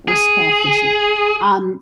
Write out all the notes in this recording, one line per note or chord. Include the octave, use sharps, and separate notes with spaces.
G#4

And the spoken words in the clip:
or spear phishing. Um,